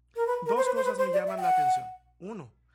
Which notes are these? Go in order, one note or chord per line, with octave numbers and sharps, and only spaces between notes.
A#4
B4
A#4
C5
B4
C5
B4
C5
D5
E5
G5
F#5